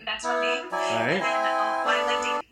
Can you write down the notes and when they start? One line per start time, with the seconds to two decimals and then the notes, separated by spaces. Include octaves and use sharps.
0.24 B3 E4
0.72 F#3 E4 D5 G#5
1.20 C4 E4 G#5
1.85 B3 D4 A4 D5